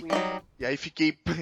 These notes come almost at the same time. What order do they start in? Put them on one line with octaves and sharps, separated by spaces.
G3 D#4 F#3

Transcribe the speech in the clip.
Punheta. E aí fiquei.